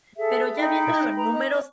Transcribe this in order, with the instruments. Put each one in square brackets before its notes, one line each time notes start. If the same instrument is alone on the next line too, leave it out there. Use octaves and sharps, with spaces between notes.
[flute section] G#4 A4 E5
D#4 G5 B5
B4 A#5 B5
D#5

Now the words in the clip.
pero ya viéndolo en números